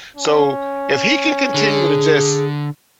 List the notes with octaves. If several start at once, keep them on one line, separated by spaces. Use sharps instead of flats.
C#4
D3 G#4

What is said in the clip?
So if he can continue to just